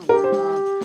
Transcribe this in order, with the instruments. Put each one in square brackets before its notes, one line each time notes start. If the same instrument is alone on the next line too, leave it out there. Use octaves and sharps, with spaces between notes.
[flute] G4 [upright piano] A#4
[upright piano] C5